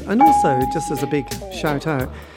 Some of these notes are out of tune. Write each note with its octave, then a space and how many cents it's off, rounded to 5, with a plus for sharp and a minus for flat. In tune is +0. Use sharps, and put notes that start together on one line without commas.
G#5 -15